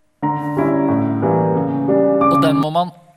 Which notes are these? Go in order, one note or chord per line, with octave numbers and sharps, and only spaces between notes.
D3 A#5
G3 C#4 E4
A2
E3 G3 A#3
C#3
G3 D4
C#3 D6